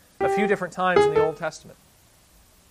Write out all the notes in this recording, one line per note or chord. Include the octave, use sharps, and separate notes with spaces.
G4
G#4
A4